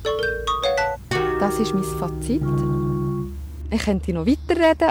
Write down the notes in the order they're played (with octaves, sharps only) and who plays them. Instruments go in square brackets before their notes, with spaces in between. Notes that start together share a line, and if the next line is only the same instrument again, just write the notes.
[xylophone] A4 D5 C#6
A#4 G6
C#6 D#6
B4 C#5 F5 F#5
A5 F#6 B6
[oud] D#3 F#4 [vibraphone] G4 D6
[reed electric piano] C#3 [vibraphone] G3 F4 C#6